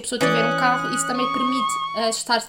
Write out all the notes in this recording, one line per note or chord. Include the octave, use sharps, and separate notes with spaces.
E3 C#4 D5 D#6 F#6
C#6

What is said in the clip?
pessoa tiver um carro, isso também permite uh, estar, se